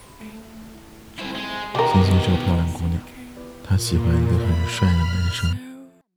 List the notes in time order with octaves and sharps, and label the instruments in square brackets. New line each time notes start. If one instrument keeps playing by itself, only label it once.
[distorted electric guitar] E4 C5
G#3
[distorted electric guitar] B2 D#3 [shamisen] G4 A#4
[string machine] A#2
B5
F6